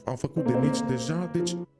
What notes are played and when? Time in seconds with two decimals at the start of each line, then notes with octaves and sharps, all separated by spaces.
0.37 C4
0.45 A#3
0.54 C4
0.63 A#3
1.40 F3